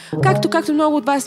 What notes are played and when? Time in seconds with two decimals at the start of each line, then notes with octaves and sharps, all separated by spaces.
0.13 D#3
0.20 C#3
0.28 G#3